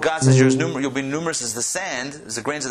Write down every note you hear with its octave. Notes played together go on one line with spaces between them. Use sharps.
C3